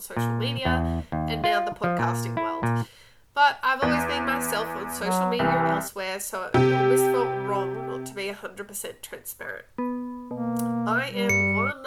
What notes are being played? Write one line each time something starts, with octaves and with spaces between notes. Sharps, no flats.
A#2
E2
D#2
F4
F3
A#2
E4
A#2
E2
F#3
C2 E3
C3 G4
B3
B2 A#3
G3
G2 C#7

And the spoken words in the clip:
social media and now the podcasting world. But I've always been myself on social media and elsewhere, so it almost felt wrong not to be 100% transparent. I am one